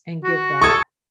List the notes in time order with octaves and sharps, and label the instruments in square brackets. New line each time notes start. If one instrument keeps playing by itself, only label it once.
[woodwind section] F#4
[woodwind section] A4 [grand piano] C#6 D#6 G#6